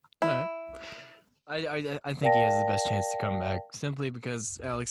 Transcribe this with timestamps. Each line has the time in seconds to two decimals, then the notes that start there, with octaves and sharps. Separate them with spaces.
0.22 E4
2.22 A#4 D5 F5 G5 A5 A#6